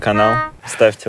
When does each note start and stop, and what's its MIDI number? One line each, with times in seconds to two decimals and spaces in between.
0.15 0.43 63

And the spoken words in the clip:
канал, ставьте